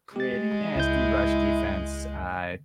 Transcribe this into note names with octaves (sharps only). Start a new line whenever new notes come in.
G#3 G4 A6
C#2 E4 G6